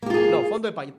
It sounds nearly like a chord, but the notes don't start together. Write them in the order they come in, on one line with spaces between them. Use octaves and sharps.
A#3 G4 F4 G#4